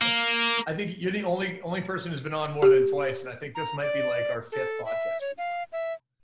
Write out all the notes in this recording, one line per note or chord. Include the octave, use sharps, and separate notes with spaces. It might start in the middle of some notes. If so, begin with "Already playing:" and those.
A#3
G4
A#5
D5
A4
E5
C#5
F5
E5